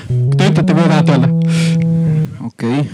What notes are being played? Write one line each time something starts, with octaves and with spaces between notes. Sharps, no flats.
B2
C#3
D#3
F#3
E3
D#3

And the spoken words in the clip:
te ütlete, kui tahate öelda. Okei okay.